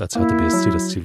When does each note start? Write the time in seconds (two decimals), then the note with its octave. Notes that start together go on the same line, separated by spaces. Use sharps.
0.14 A#3 E4
0.53 F#3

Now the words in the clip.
als Härte BSC das Ziel